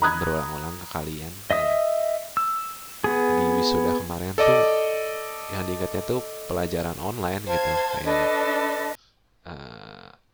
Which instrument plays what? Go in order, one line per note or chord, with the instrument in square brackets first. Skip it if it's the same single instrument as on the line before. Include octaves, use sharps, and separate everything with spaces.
[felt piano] A#5 B5 D#6 F#6 G#6
[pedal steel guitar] D#5 E5 D#6
E6
B3 G#4
[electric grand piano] A4 D5 D#5 D6
[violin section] C5 G#6 [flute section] F5 A5
[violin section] D4 [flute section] A4 B4 D#5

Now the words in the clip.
berulang-ulang ke kalian kayak di wisuda kemarin tuh yang diingatnya tuh pelajaran online gitu kayak uh,